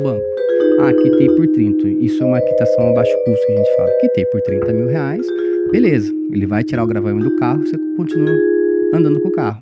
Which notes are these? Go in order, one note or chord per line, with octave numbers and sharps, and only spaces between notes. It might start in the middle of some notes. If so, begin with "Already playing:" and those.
Already playing: G#4 C5
G4 B4
F4 G#4
D#4 G4
D#4
D#4
D#4
F4
D#4 G4
C5 D#5
B4 D5
C5 D#5
C5 D#5
B4 D5
G#4 C5
B4 D5
B4 D5
B4 D5
C5 D#5
B4 D5
G4 B4
F4 G#4
F4
G4
F4 G#4
F4
D#4
D#4
F4
D#4 G4
F4 G#4
F4 G#4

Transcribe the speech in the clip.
banco. Ah, quitei por 30. Isso é uma quitação a baixo custo que a gente fala. Quitei por 30 mil reais, beleza. Ele vai tirar o gravamento do carro, você continua andando com o carro.